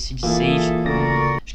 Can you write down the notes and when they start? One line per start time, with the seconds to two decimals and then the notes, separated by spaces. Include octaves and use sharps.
0.23 A#2 E3 G#4 A4 E5
0.86 D2 C#3 A#4 D5 C#6 A6 A#6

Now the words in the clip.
seed 6. Acho